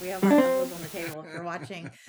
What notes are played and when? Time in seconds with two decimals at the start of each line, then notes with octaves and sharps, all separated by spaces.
0.23 G3
0.31 D4
0.38 C4